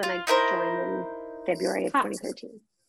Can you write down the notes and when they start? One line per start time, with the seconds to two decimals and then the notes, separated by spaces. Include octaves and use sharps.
0.03 F4
0.27 D#4 E4 A#4 C5